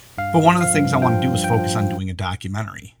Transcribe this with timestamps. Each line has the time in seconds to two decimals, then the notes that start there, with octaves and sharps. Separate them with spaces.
0.18 G2 F5
0.46 F3
0.61 F5
0.74 G2
1.02 F3 G5
1.30 G2
1.44 G5
1.59 F3